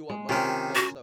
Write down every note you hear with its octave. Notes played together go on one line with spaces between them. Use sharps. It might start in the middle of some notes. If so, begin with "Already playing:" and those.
G#3
C3 D#3 C#4 F4 A#4
F#4